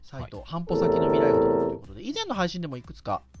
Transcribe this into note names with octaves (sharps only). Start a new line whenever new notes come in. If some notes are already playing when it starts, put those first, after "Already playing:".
E2 A2 C3 A4 A#4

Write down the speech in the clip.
サイト、半歩先の未来が届くということで、以前の配信でもいくつか、